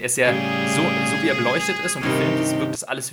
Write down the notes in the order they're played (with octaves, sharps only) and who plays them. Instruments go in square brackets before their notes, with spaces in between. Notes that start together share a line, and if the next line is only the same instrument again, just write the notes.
[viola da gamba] A2 C#3 G3 [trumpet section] G#4
[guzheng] G2 D#3 C#4 [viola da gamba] C3 D#4 G4